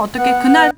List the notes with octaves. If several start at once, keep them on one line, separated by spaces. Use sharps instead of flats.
B3 F#5